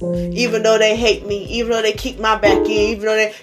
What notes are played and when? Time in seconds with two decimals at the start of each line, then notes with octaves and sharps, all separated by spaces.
0.01 F3 C5
2.45 D#4 F4 G#4 A4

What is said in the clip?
even though they hate me, even though they kick my back in, even though they